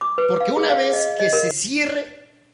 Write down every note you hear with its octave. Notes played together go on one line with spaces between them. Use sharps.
D6
B4
F5
G#4
F5
D#5
D#5
A#4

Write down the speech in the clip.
porque una vez que se cierre,